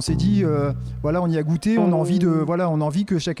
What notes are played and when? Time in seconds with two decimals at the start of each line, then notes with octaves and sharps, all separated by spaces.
0.08 B1
1.77 F3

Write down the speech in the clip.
s'est dit, voilà, on y a goûté, on a envie de, voilà, on a envie que chaque